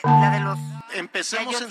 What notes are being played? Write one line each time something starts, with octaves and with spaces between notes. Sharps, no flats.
D3 A#3 A5